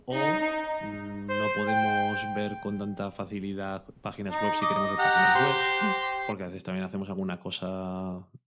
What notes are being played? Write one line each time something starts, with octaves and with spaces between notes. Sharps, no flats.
D#4
C5
G5
D#4
D#5 D6 D#6
G4 F#5 A#5
G4 C5 C6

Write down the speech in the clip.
o no podemos ver con tanta facilidad páginas web si queremos ver páginas web, Mm. porque a veces también hacemos alguna cosa